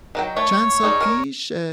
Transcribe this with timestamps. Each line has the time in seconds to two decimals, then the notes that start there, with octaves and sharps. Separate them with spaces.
0.15 D#3 F#3 G5
0.37 A3 C#5
0.83 G3 D#4 G#4
1.01 A#4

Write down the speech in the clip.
چند سال پیش